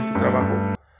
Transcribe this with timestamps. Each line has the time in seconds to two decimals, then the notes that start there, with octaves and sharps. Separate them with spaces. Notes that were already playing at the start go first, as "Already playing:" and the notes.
Already playing: A3 A4
0.15 G2
0.41 G2